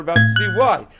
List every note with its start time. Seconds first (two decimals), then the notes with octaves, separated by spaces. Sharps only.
0.16 A2 G#6
0.36 F#6